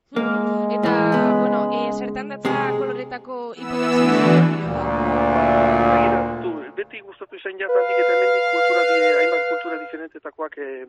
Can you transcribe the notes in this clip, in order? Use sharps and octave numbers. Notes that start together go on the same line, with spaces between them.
G#3 A#3
A2 E3
C#2 B3
C3 G#3 G#4
E3 B3 E6
D3 E3 A3 D4 F#4
D2 A#2
B4 F5